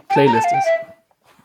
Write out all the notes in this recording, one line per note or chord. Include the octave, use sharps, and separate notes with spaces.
G5
A5
A#5
A5
F5
G5
E5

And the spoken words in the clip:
Playlist ist.